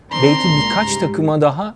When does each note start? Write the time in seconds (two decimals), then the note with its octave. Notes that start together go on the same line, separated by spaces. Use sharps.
0.12 D#3 C4 D4 A#5 C6
0.46 C#2 A#2
0.84 G#2 G3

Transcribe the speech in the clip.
belki birkaç takıma daha